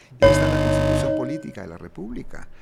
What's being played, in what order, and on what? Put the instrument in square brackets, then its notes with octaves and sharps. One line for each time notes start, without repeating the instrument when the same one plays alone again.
[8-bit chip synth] G1 [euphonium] D#4 [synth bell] C#5